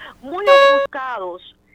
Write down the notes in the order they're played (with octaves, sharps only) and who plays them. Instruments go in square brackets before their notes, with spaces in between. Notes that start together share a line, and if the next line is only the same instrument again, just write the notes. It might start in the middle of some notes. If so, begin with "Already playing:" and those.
[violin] C#5